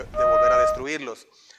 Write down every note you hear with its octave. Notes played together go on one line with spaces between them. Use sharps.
D#5